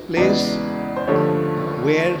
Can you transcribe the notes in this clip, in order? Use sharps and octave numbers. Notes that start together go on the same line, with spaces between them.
E2 C#3 E3 G#3 D5
C5
G2 D3 F3 A3 C#5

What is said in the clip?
place uh, where